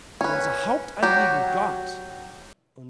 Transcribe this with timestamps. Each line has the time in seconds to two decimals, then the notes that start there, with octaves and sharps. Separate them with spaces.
0.21 C#4 B4
1.03 F#3 F#4 G4